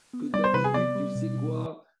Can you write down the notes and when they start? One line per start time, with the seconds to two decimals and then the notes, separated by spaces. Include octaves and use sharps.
0.13 B3
0.34 G3 D5
0.44 C5
0.54 C3 B4
0.64 G#4
0.74 B3 D5
0.95 G3
1.15 B2
1.35 B2